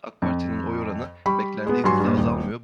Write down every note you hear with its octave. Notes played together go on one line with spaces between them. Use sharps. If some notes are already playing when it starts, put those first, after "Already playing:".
F2
G3 B5 C#6
G#3 B3
G2 F#3 G#5 C6 C#6
G2 A#2
D#1